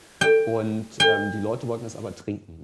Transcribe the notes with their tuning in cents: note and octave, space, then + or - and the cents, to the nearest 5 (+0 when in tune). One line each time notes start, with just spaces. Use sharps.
G5 +15
G5 +35